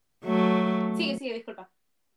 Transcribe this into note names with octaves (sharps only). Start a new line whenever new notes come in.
F#3 A3